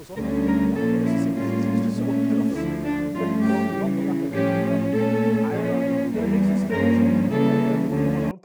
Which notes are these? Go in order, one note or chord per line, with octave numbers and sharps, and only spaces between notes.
D2 D3 G3 C#4 A#4
A#4
A#2 F3 A#3 C#4 A4
E4
A2 G3 A#3 C#4 F4
A#2 A3 C#4
D2 D3 F3 E4
D4
G2 F3 A3 C#4 F4
G4
C#3 E3 G3
A2 F3 C#4 G4
A#2 A3 C#4 A4
A#2 F3 C#4
E2 E3 G3 A#3
G2 F3 A#3 C#4 A#4
C#3 E3 G3 A#3 C#4 A4
D2 D3 F3 C#4